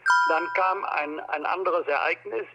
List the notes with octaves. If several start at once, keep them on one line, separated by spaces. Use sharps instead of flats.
B5 F6 G6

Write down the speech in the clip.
Dann kam ein, ein anderes Ereignis.